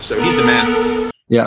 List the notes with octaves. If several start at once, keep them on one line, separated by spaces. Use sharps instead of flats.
B3 A4 A#4